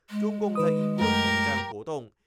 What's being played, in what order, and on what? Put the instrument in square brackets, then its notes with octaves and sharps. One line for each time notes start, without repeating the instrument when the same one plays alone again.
[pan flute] G#3
[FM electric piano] D#3 B4 D#6
[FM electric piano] F#2 A3 [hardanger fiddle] G4 A#4